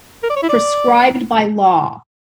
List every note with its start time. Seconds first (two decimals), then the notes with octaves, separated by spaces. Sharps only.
0.23 A#4
0.30 D5
0.36 C#5
0.43 E4
0.49 D5